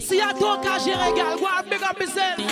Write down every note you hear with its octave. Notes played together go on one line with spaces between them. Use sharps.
C4
A4 B5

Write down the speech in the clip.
Si y'a toi qu'à gérer, gal, go and big up yourself.